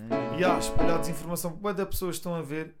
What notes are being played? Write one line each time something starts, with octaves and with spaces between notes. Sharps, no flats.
A3 C#4 E4
A3 C#4 E4
A3 C#4 E4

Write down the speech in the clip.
Hum. E há espalhar desinformação, bué da pessoas estão a ver.